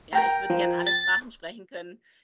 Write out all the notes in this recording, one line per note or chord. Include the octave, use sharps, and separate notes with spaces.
A#4 G5 A#5
F3
A6